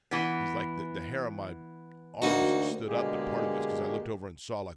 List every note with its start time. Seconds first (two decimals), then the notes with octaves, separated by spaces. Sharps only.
0.11 E3 B3
2.22 D2 A#3 D#4 F#4
2.86 B2 D3 G#3 A#3 G4 G#4